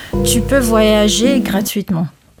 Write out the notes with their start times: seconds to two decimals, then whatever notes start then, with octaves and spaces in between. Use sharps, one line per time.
0.13 G#1 C#3 G3 F4 A#4 B4
1.23 G3 G#3 B3 E4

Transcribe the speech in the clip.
tu peux voyager gratuitement.